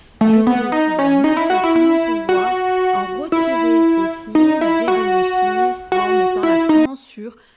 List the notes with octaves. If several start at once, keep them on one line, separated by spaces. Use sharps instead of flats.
A3
B3
D#4
C#4
D#4
E4
F#4
E4
E4
F#4
E4
D#4
E4
F#4
F#4
E4
D#4